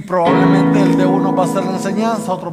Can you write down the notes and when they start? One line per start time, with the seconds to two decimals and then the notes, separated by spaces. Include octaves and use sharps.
0.27 A2 C#3 E3 A3 B3 C#4 A#4